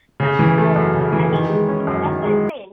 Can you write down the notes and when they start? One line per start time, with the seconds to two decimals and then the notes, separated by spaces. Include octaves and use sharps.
0.20 C#3
0.39 E3
0.58 A3
0.76 F#2
0.94 C#3
1.12 E3
1.32 D#3
1.50 G#3
1.69 C#4
1.87 F#2
2.05 D#3
2.24 G#3